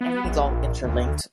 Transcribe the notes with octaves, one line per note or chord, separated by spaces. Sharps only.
B3
A#1
D2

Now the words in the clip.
everything's all interlinked,